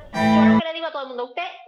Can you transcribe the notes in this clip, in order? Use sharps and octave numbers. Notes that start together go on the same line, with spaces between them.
A2 E3 A3 G5